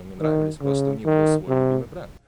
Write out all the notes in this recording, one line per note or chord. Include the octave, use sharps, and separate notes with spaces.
D#3
C#3
D#3
C3